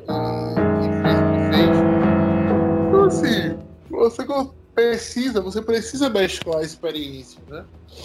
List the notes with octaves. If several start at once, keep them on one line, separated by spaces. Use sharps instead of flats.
A#1 A#2 A#3 D#4
F#2 D#3 G#3
F#2 D#3 G#3
G#1 F#2 E3
G#1 F#2 E3
G#1 F#2 E3 B3 F#4
G#1 F#2 E3 B3 F#4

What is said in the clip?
E, e fez o que fez. Então, assim, você precisa, você precisa mesclar a experiência, né?